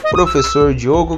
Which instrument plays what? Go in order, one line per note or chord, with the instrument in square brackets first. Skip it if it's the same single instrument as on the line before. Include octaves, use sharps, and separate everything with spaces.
[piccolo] D#5
D#6
E6
E6